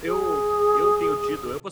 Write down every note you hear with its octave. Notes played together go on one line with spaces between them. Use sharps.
G#4